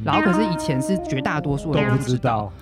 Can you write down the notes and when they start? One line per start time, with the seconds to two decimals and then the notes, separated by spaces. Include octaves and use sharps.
0.13 D#4
0.25 F4
0.33 D#4
0.99 F4
1.07 D#4
1.16 D4
1.36 F3
1.57 G#3
1.77 G#3